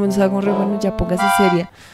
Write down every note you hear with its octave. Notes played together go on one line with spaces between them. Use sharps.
C3
D3 F3 F#3 G#3 E4
A3
F5 G5 B5 D6 F6